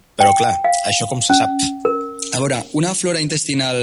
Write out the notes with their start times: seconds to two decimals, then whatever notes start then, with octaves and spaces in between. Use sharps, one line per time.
0.20 G5
0.64 F5
1.30 C#4
1.85 A#4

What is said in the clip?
Però clar, això com se sap? A veure, una flora intestinal